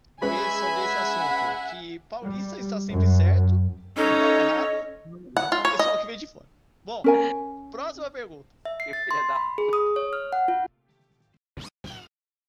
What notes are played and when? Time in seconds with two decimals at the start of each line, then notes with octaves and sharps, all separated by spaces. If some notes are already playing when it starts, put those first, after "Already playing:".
0.22 G#3 C#4 B4 E5 G#5 B5
0.79 F#5
2.24 G3
2.91 F#2
3.97 C#4 D#4 A4 C#5 D#5
5.37 F#5
5.52 F4
5.65 C#5
5.79 D#5
7.04 C#4 A#4 G#5
8.65 E5
8.80 C7
8.93 A6
9.11 C6
9.36 B5
9.58 G#4
9.73 D#6
9.96 C#5
10.13 F6
10.33 F#5
10.48 F4